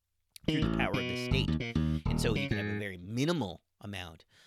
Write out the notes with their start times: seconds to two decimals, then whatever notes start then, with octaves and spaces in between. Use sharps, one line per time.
0.48 D#3
0.62 A1
0.94 B2
1.31 G1
1.48 D#2
1.60 A#2
1.75 D#2
2.05 D#1
2.36 C#3
2.51 G#2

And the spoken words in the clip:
through the power of the state. And so you could have a very minimal amount